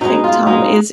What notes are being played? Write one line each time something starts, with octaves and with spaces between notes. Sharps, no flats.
B2 G#3 D#4
F4
B2 G#3 D#4